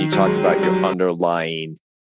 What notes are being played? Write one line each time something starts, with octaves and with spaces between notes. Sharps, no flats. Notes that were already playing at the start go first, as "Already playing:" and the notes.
Already playing: D#3
F#3
G#3
G3
F#3